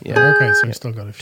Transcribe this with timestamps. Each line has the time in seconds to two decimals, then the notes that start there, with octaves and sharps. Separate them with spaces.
0.16 G#4 G6
0.47 G6